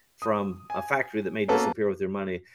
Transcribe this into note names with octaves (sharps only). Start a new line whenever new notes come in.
D#6
G#5
A#3 B3 C#4 F#4 A4 B4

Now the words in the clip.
from a factory that may disappear with your money.